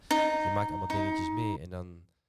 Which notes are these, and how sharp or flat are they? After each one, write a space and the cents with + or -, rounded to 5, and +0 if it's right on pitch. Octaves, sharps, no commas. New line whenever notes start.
D#4 -10
D#4 +20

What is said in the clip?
je maakt allemaal dingetjes mee en dan,